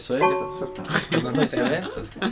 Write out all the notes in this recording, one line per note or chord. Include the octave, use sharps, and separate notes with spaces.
F#4 C#5 A5 C#6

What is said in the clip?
Suéltame. Es.